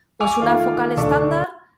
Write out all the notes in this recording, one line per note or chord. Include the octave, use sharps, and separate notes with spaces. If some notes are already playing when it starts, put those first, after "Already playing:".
G#5 C#6 D6 F7
D#3 A3 F4
D1 D4 A4 C#6 D6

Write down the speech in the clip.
Pues una focal estándar,